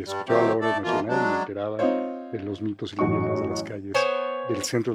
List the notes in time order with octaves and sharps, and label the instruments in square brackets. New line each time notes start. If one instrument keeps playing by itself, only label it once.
[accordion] G2 G3
B2 D#3 F#3 A3 C4 G4
A3 A4 D5
B2 E3 F3 A#3 F4
F#3 G#3 D4
[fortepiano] C4 D#4 F4 C5 C#5
[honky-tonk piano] A1 F#2 A3 F#4 D#5 C#6
[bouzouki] B3 C5 C#5 G#5